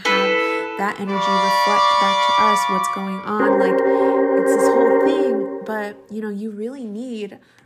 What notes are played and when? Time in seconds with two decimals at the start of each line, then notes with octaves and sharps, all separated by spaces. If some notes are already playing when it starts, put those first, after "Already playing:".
0.05 E4 A4 B4
1.09 D5 F5 B5 C#6 D6
3.40 C#4 G4 A#4 C5